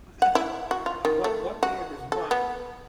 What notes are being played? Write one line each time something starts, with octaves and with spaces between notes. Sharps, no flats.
F#5
E4
F#4
F4
D#3
A3
F#4
A4
B3